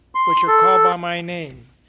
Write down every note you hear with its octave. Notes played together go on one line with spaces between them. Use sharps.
C6
A4